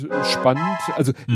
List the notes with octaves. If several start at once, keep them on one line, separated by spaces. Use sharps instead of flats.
F#3 G#3 C4 G#4 B4 C5
E5 G#5 A5 B5 C6 E6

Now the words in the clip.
spannend. Also mhm.